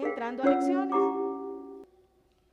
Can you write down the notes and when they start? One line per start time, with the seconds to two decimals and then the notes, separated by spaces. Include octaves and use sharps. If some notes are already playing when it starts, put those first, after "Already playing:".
0.02 G#4 A#4 F5 G5
0.43 C#4 D4 F4 C#5 F#5 E6
0.92 E4 G4 F#5 A#5 D6